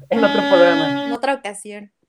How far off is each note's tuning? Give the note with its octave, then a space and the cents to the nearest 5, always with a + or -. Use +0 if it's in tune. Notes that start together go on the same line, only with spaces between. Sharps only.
C#4 +35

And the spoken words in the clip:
en otro programa. En otra ocasión.